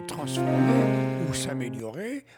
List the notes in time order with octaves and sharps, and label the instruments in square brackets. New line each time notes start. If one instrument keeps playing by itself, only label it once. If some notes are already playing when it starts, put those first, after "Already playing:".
Already playing: [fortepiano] F3
[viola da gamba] C3
[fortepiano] F4
D#4
C4
A#3
G#3